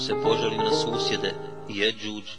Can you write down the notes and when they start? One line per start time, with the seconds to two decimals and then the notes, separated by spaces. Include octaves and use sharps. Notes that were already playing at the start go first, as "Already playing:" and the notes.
Already playing: C3
0.12 G#4
0.23 D#3 A4
0.58 A4
0.71 D#3 A#4
0.93 G4
1.02 G#4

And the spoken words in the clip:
se požalio na susjede, Jeđuđ